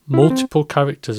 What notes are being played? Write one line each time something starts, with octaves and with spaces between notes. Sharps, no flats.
E4
F4
C4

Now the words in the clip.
multiple characters